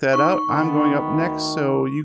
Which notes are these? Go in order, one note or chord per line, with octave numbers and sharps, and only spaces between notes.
D#4 C#6
D3 D#3 B3
D2